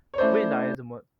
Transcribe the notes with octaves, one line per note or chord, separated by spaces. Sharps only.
C#5
A3 C#4 E4 A4 C5 D5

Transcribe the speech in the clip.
未来怎么